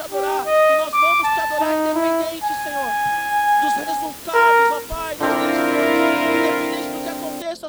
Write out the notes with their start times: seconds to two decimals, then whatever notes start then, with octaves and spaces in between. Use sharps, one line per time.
0.12 G4
0.46 D#5
0.93 D6
1.24 A5
1.60 D#4
1.95 E4
2.43 G#5
4.34 A#4
5.20 D3 C4 E4 F4 A#4